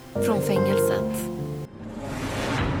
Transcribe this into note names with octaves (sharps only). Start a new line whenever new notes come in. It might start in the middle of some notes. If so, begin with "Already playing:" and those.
G1 A#4 D5
C5
D3
A#4
G2 C5
A#4
F3
C5
D2
F3
D3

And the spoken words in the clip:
från fängelset.